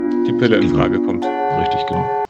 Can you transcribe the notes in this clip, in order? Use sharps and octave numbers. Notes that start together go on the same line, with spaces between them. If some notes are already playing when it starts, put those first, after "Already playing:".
Already playing: B3 D4 F4
B3 D4 F4
G#4 C#5 F#5 A5
G#4 C#5 F#5 A5